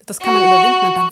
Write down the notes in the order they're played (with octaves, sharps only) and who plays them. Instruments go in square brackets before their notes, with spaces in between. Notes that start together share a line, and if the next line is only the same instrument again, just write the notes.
[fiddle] F#4